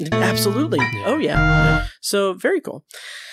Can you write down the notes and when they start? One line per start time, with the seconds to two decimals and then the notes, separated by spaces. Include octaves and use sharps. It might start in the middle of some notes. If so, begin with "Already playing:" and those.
0.12 A#2 A3
0.78 B5 A#6 D7
1.35 F1 D#3 F5